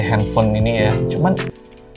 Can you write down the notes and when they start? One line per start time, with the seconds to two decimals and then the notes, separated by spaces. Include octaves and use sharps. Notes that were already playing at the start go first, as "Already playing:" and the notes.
Already playing: F3 A3 D4
0.78 C3 F3 A3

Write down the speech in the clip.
handphone ini ya. Cuman